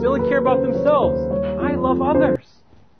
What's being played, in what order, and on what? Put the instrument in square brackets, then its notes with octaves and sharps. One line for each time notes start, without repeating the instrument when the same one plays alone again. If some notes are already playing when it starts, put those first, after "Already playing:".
Already playing: [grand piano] D#2 F#3 [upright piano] A4 A#4
[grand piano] D#2 [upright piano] B4
[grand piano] C#3 [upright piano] C5
[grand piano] F#3 [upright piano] C#5
[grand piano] D#2 [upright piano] C5
[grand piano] G3 [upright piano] C#5
[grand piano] F2
F2
[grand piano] D3 [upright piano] C5